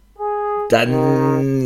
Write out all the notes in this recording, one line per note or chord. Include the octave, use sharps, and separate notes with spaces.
G#4
D#3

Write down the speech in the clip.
dann